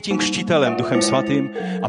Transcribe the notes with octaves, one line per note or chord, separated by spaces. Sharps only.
G3 A#3 D#4
F4 B4 E5 F#5
G#3 E4 C5 A6 C#7 F7
F#3 A4 A#4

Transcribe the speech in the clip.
tím křtitelem, Duchem Svatým, a